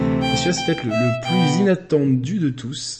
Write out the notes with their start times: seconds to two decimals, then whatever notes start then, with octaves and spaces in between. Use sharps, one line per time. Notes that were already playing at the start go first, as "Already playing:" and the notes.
Already playing: D2 C3 E3 A3 C4
0.21 G5
0.55 G5
0.90 E5
1.24 B2 B3 G5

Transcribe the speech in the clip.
Et celui-là, c'est peut-être le, plus inattendu de tous.